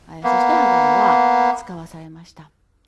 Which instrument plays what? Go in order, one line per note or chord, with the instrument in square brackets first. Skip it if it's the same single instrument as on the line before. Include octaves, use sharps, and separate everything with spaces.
[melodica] A#3 B3